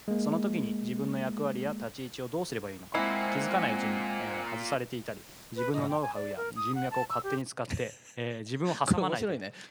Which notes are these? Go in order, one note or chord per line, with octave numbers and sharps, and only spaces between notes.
G#3 A#3
A#2 G#3 A#3 C4 E4 F#5 G#5
B4
D#5
G5
G#5
D5
A#4
D#6
F#5
A5
E6
G4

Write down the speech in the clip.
その時に自分の役割や立ち位置をどうすればいいのか気づかないうちに、えー、外されていたり自分のノウハウや人脈を勝手に使って、えー、自分を挟まないで